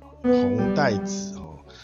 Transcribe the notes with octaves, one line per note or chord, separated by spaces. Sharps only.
B3
G3
G3